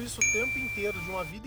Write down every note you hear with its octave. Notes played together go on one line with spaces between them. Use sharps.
D7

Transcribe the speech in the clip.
isso o tempo inteiro, de uma vida